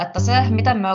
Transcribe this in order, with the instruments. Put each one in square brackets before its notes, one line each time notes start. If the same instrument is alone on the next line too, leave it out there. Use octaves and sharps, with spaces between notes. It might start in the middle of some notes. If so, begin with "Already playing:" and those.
[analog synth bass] G2